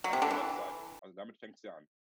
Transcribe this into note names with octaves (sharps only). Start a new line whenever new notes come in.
F#3
C3
D3
E3